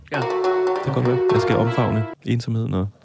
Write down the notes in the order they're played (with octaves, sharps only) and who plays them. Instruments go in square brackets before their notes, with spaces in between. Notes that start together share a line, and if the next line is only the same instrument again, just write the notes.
[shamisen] A3 [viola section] F#4
[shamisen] A#3
A3
[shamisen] F#3 [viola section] F#4
[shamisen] F#3
[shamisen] G3 [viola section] G4
[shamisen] A#3 [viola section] F#4
[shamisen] A3
[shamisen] A#3 [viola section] F4
[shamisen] A#3
[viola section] E4